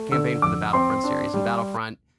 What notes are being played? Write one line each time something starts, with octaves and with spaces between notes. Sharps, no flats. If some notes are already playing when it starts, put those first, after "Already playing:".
Already playing: A3
D3 E6
F2 D6
C4 C6
D4
G3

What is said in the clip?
campaign for the Battlefront series and Battlefront,